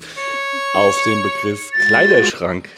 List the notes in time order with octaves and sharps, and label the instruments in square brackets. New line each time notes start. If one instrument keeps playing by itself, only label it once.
[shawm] C#5
[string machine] G#3 F4 F#4 [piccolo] A6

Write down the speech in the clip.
auf den Begriff Kleiderschrank.